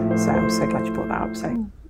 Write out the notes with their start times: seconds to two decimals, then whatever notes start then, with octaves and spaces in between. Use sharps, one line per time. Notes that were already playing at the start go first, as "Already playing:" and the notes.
Already playing: A2 F3 A3
0.11 C5
0.35 C5